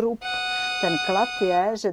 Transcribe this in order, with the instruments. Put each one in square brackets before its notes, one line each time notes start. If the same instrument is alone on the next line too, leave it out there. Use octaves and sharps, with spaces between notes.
[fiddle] F#5 D#6